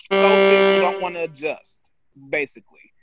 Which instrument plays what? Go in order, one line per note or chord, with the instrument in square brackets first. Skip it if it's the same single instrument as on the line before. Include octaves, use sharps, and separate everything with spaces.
[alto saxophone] G3